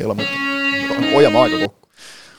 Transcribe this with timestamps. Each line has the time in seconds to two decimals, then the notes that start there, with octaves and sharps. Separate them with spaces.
0.19 C#4
1.02 D#4